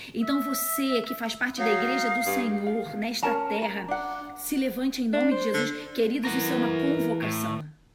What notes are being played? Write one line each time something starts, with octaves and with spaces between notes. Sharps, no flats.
E5
F#3 D#4 F5
G2
F5
C#4 A#4 A5 A#5
A#5
D4 F#5
D4
C5
D3
E3 A#4 F#5
A2